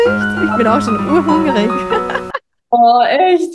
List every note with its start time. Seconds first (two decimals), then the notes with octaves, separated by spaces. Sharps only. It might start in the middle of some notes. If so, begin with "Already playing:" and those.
0.05 G#2 F6
0.21 F#6
0.36 G#2 F6
0.51 E6
0.67 G#2 E6
0.87 D#6
0.99 G3
1.08 C#6
1.28 F#3 B5
1.50 A#5
1.60 F#3
1.70 D#6
1.90 B3 E6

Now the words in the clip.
nicht. Ich bin auch schon urhungrig. Oh, echt?